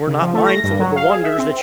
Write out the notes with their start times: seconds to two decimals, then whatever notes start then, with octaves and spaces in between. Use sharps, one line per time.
0.07 C#3
0.22 F3
0.34 A3
0.47 A#6
0.64 G2
0.79 F#3
0.96 F5
1.09 G#4
1.24 E5
1.38 C4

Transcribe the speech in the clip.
were not mindful of the wonders that